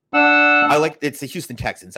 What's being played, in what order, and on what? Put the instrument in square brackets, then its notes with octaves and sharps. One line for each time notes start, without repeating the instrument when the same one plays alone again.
[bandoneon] D4 F#5 E6